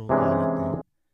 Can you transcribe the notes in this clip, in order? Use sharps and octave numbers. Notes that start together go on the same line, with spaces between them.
C3 E3 G#3 C#4 D4